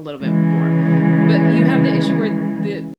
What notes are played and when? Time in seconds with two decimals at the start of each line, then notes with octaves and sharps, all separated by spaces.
0.21 C#3 E3 G#3